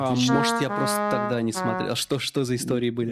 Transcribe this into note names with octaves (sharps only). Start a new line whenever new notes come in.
A#3
G#3
F#3